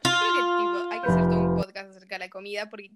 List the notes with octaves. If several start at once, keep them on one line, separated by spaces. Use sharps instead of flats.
F4
F1 B4 G6